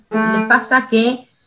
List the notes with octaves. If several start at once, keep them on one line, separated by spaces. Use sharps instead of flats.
A3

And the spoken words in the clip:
les pasa que